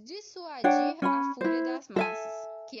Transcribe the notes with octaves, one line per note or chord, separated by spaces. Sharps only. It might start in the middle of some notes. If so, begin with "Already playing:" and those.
D4 C#5 F#5 G5
C#4 G#5 B5
E4 C5
A4 E5 G#5